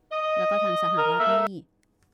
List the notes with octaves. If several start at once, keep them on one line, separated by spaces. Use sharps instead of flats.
D#5
A#4
A3 A#3 E5